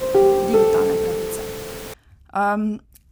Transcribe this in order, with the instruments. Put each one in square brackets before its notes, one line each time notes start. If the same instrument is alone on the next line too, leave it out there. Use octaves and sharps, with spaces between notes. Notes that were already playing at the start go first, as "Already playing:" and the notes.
Already playing: [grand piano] C5
G4
A4